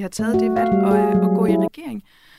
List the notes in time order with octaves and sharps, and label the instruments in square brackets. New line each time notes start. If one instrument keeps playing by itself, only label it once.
[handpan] A3
F#4
F5
G3
G#4
F#3
E4